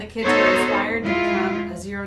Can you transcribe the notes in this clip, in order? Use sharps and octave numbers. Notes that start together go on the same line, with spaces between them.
B3 D#4 F#4 A4 C5 C#5
G#3 E4 F4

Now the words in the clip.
the kids were inspired to become a zero